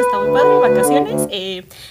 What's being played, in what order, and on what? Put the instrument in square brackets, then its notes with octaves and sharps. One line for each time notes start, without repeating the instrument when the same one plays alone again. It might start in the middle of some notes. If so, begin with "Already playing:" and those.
Already playing: [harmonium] B4
D2
D3
D2
D3
D2